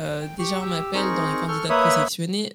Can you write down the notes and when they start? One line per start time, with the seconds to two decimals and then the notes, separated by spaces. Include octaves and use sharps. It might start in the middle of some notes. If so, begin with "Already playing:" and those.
0.22 G5
0.39 G4 C#6
0.61 G4 E6
0.94 C4 D#4 G#4 A#4 C#6
1.48 A4 C#6 F6 G6
1.69 A#3 B4 C#5 E5 B5 D#6